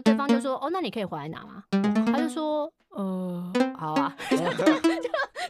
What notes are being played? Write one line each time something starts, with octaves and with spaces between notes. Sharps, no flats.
A3
A#3
G3
G#3
A3
A#3
B3
B3
C4
C#4
C4
D#4
E4